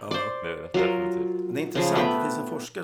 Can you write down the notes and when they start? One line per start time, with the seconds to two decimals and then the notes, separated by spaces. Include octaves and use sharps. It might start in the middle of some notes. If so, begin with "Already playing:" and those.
0.11 C5 D5
0.74 F#3 F4 A#4
1.75 C#3 F3
1.95 A3 B3 B4 G5